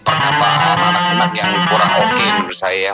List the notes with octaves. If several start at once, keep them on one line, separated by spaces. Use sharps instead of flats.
D#3
C#3
D3
D3
E3
F3
F#3
F3
E3
F3
F#3
A3
B3
G3
G#3